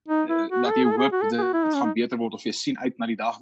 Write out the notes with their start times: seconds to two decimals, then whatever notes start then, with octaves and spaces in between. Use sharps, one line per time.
0.08 D#4
0.29 E4
0.50 F#4
0.66 G#4
0.71 A4
0.84 G#4
0.91 A4
0.97 G#4
1.12 F#4
1.22 A4
1.38 G#4
1.42 F#4
1.53 E4
1.63 D#4
1.74 C#4
1.84 D#4